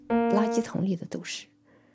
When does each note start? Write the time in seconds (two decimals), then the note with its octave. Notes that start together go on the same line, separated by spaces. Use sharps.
0.10 A#3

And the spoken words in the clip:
垃圾桶里的都是。